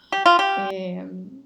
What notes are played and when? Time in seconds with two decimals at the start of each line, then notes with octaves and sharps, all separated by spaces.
0.12 G4
0.26 F4
0.39 G4